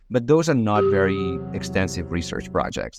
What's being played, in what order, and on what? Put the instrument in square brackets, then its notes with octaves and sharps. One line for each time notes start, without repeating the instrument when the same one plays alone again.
[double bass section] E2 C3 F#3 [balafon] G4